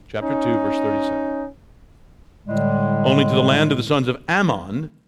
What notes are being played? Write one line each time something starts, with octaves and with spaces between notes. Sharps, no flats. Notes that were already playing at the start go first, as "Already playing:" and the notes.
C#4 D#4
A2 D3 G3 G#3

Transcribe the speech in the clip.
Chapter 2, verse 37. Only to the land of the sons of Ammon